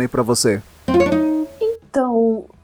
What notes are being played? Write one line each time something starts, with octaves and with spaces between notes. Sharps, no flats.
C4
F4
C#5
D4
D#4